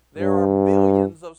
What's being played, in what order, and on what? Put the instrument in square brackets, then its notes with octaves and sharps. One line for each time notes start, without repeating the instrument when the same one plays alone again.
[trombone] G2